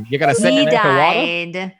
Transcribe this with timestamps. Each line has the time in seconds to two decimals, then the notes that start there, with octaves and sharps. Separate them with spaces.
0.24 F5
0.32 A#4
0.41 D#5